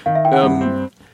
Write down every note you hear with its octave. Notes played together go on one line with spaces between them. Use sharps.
D#3 F5
E5
E4 G5
F#5
G2
C4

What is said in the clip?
Ähm,